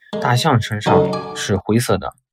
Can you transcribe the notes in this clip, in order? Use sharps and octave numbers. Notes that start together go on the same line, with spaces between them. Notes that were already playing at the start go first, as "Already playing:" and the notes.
G#3
C#3 F#3 C#4 D#4 A4
G#5 D6